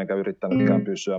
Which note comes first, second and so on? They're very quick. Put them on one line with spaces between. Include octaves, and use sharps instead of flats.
C4 B2 G#3 F#3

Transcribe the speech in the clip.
enkä yrittänytkään pysyä,